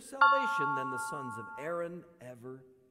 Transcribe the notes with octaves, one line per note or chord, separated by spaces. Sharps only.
A5 C#6 F6